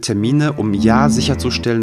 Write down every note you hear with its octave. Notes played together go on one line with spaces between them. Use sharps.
D3
D2
E2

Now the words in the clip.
Termine, um ja sicherzustellen,